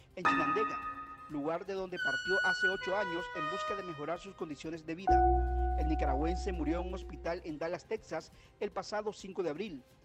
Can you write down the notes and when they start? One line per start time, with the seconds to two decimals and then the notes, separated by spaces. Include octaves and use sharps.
0.25 D#6 A6 A#6 E7
1.99 F#6
2.82 B4
3.36 D#5
5.07 B1 F4 F#5